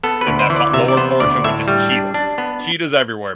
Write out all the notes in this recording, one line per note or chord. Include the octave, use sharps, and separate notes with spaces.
B3 A4
B4
D2
C5
E3
D5
C3 E5
D5
B3 C5
D2 D5
A2 E5
G3
D4
D4
B3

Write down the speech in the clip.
in that lower portion with just cheetahs. Cheetahs everywhere.